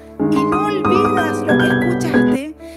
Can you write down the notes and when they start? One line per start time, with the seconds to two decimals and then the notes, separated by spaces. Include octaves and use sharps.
0.20 G2 D#3 G#3
0.36 C6
0.52 D#6
0.85 G#2 G3 B3 D#6
0.95 D6
1.05 D#6
1.17 G6
1.49 C2 B2 G3 B3 G#6
1.59 G6
1.70 G#6
1.82 B6
2.14 B2 G#3 B3 G#6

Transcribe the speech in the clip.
y no olvidas lo que escuchaste,